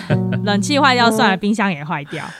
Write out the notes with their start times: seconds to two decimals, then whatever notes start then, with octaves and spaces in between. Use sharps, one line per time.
0.10 A#2 F#3
0.99 A3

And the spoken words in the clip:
冷气坏掉算了，冰箱也坏掉，